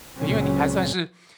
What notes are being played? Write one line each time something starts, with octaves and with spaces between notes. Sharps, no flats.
C#2 A#2 F#3 C4 C#4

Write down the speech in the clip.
对，因为你还算是